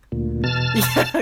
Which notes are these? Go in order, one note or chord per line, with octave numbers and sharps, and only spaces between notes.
D2 A#2
E2 B2 A5 F6 A6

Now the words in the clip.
ja,